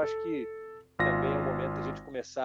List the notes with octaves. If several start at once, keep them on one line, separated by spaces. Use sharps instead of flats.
A4
G#1 F4 A#6